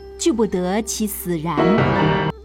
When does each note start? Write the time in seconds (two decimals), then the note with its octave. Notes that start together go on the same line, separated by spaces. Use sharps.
1.57 A#3 D#4 E4 F#4
1.78 F#1 B1 G3
1.96 D#3 A#5 A6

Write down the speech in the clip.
惧不得其死然。”